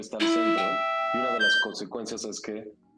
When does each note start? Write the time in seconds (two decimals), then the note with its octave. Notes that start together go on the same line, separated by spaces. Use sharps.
0.20 E4 E5
0.57 G5
1.40 G6